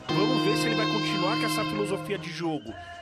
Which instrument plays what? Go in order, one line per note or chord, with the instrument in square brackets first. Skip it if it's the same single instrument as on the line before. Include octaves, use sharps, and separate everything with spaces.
[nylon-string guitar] D#3 F4 [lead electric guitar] C5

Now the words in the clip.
Vamos ver se ele vai continuar com essa filosofia de jogo